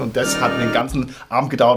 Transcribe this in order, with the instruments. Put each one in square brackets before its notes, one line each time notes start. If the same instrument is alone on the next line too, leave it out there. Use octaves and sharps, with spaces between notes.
[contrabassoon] D#1 [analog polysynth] D#4 D5 [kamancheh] F6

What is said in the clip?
Und das hat einen ganzen Abend gedauert.